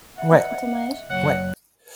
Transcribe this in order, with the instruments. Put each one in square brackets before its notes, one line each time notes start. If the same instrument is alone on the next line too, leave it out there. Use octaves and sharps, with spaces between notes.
[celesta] D#5 E5 [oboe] F#5
[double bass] F#1 [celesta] C#5 [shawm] F#5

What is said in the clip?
ouais. dans ton mariage? Ouais.